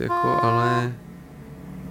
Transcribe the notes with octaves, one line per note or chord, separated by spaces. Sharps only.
F4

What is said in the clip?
jako, ale